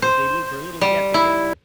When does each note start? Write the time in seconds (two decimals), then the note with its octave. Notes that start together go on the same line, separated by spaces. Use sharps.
0.02 C5
0.81 G3
1.14 E4